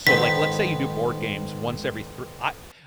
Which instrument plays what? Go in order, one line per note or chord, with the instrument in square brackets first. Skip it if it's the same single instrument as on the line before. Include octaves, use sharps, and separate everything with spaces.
[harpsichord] F2 B3 C4 [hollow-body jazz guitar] G#2 D#3 [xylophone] B6